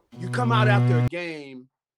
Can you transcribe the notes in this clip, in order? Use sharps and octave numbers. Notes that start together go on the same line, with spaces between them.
B2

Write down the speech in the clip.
you come out after a game